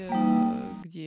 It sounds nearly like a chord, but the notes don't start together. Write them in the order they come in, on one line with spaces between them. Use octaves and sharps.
A#3 G3 D#4